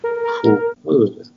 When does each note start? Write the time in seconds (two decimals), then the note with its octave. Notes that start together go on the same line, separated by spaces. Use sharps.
0.04 A#4
0.24 A#4
0.44 A#4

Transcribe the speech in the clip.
Φου,